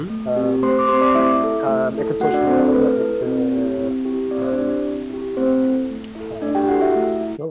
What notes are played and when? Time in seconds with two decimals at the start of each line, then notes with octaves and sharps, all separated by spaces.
0.10 A3
0.36 C4 G4
0.62 A3 C5 C6
0.79 D6
0.88 G4 C5 C6
0.93 C4
1.01 D5 D6
1.15 A3 E4 E5
1.41 E4 A4
1.68 A3
1.94 E4 A4
2.20 A3 F#4 F#5
2.33 D4 D5
2.47 C4 A4 C5
2.51 E4
2.60 A4
2.73 A3 B4
3.00 E4 A4
3.26 C4
3.52 E4 G4
3.79 C4
4.05 E4 G4
4.31 C4 D5
4.42 C5
4.53 D4 D5
4.58 E4 G4
4.84 C4
5.10 E4 G4
5.37 A3 C4 C5
5.63 E4 A4
5.90 A3
6.16 E4 A4
6.42 A3 D4 D5
6.55 G4 G5
6.68 E4 F#4 A4 F#5
6.82 E4 E5
6.95 A3
7.21 E4